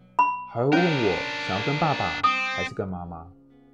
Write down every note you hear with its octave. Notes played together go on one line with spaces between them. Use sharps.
B5
C#4 D4 A#4 C#5
C4 D#6